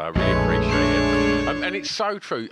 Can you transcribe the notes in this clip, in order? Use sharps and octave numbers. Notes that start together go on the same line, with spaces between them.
A#1 F2 A2 G#3 A3 B4 C#5
D4 C#5